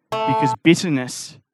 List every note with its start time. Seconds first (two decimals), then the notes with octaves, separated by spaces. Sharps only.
0.12 A3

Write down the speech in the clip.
because bitterness